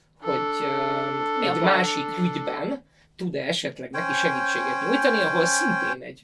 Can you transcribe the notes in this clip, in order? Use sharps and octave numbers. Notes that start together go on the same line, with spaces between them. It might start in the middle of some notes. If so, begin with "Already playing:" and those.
D4 A4
C#4 C5 G5 G#5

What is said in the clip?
hogy Mi egy másik ügyben tud-e esetleg neki segítséget nyújtani, ahol szintén egy